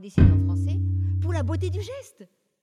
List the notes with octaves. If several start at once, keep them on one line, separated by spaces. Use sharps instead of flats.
F#2 D#4